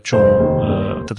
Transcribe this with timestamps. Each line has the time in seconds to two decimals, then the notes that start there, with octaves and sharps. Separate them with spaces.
0.13 F1 C5
0.40 D#2 D#3
0.69 D#2